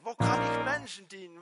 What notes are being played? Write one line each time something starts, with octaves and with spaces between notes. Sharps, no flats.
A#1 A#3 C#4 D#4 A#4 D5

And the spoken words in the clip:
Wo kann ich Menschen dienen?